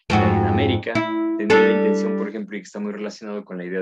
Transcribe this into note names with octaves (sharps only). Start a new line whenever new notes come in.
F2 G#2 F#4
E4
G3 D4 A4